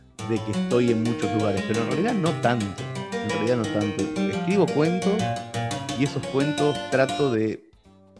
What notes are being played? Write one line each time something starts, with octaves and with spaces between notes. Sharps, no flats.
A2
A2
F#3
C#4
D#3
D#3
A#3
C#4
G#3
D#3
D#3
C3
C3
G#3
C3
C3
G3
A#3
E3
E3
D#3
D#3
D#3
G3
F3
A#2
A#3
A#3
F#3
A#2
A#2
A#2
C#3
C#3
F3
C#4
D4
F4
D4
D4
F4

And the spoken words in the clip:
de que estoy en muchos lugares, pero en realidad no tanto, en realidad no tanto. Escribo cuentos y esos cuentos trato de,